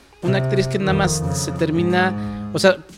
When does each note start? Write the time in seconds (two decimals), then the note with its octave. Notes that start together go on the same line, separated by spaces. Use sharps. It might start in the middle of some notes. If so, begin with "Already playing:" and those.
0.23 C3
0.84 F2 D#3
1.19 F2 C#3
1.74 G#2